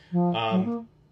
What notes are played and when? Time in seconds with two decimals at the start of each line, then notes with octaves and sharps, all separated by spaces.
0.12 F3
0.51 F#3
0.64 A#3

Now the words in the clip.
Um,